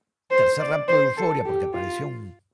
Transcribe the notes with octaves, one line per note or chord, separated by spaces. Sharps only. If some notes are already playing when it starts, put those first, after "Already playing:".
C5
D5
C5
A4
G4
F4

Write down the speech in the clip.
tercer rapto de euforia, porque apareció un